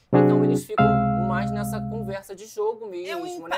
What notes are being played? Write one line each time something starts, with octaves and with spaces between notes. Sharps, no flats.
C3 F#3 C4 D4 F#4 G#4
C#2 C3 G#3 F5 E6